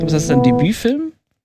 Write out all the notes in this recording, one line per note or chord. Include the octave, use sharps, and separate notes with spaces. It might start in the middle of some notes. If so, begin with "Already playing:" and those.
Already playing: A2 E3
B3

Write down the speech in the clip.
glaube, das ist ein Debütfilm,